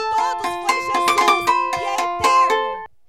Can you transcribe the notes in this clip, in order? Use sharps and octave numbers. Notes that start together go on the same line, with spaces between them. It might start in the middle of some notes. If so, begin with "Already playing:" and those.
Already playing: A4 A5
F4
F4
C5 C6
F4
D6
F4 C6
D6
C5 B5
F4
F4
C5 C6
A4